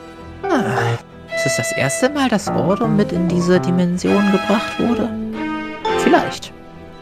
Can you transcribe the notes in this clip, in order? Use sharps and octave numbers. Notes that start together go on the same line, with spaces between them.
G4 F#5 G5
A#2
E5
A#1
D6
D#3
C4
E4
F#1
C#6
C3
D#4 E5 G#5
A3
D#4
F3 C4 G4 A4 A6